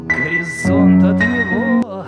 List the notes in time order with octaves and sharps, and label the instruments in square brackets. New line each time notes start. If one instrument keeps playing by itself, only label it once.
[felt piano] B6
F#2
A#6
A#3